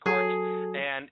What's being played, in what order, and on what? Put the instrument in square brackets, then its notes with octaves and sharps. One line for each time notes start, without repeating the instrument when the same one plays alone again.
[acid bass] F#3 [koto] G#4 [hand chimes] A4